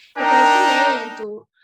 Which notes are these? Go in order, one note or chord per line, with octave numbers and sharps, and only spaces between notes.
D4 D#4 A#4 G5 A#5